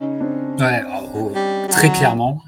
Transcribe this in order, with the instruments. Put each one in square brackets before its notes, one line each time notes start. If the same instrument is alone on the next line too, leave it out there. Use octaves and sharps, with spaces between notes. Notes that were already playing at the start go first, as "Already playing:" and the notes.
Already playing: [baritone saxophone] C#3 [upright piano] C#4 D#4
[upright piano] C4 D4
[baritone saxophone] G3
G3
F#3